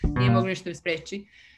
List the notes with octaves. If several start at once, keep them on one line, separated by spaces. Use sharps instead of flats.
D3
B2
A#2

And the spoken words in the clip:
nije moglo ništa da spreči.